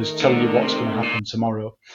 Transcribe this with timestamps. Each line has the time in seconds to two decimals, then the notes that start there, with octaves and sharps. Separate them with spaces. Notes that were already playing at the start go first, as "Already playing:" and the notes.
Already playing: D#3 A3 D#4 A#4
0.22 D3
0.62 C3
0.93 A2
1.03 A#2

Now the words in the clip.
is tell you what's going to happen tomorrow.